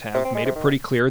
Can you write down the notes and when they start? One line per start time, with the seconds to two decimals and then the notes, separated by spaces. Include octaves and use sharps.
0.15 C3
0.25 C4
0.35 G#3
0.45 C3
0.55 D#3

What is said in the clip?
have made it pretty clear